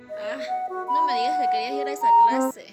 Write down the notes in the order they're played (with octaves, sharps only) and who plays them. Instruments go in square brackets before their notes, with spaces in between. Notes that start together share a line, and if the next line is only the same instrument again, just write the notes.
[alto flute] D#5
F#5
F#4
B5
F#5
G#4
A#5
C4